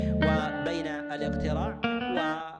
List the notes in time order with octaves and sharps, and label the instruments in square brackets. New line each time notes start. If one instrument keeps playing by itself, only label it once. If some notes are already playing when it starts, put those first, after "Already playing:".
Already playing: [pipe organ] D#2 D3 F3 G#3
[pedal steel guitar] D#4
D4
[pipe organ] D2 D3 F#3 A#3
[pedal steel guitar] A#3
B3
D#4